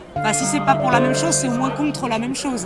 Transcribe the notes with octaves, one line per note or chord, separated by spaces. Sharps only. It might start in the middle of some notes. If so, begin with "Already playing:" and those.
D3 F5
G3
D3 E5
D5
D3 C5